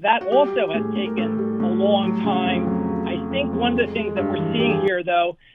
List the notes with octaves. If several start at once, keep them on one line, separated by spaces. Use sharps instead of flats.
F#4
G3 G4
G3
A2 G#4
A2
A#4
A2 A4
G3
A2
G3
F#3
C#3
F2
F#3
C#3
F#3
F2
F2
G#3
G#3
G2
E3
G2 G4
G#4